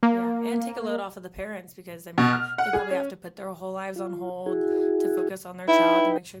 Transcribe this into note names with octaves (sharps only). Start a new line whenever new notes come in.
A#3
B2
F6
F#5
G#4
C#4
F4
E4 F#4 G#4
D#4 E4 B4 G5